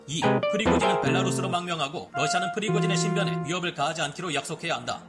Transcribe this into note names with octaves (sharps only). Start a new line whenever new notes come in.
C3 G#3 B4 G5 G#5 A#5
D5
E2 E3 F3 C4 B4 A5
G#4 A#4 C5 E5 G5 G#5
C3 A3
F5
E3 F4 F#4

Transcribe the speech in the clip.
2. 프리고진은 벨라루스로 망명하고 러시아는 프리고진의 신변에 위협을 가하지 않기로 약속해야 한다.